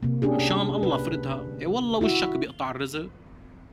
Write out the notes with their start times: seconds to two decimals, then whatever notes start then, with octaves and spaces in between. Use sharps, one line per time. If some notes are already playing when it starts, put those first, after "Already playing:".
0.03 C3 A#3
0.22 C#4 D4 G4 G#4
0.83 B4
2.01 E4 F#4 E5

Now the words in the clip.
مشان الله فردها اي والله وشك بيقطع الرزق.